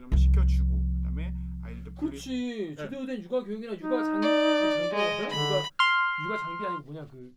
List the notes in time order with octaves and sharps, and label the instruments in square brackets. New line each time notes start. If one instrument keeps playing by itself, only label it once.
[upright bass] C2 F3
[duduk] D#4
[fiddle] D5
G#3 D#5
[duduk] D3 [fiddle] B5
[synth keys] C6 F6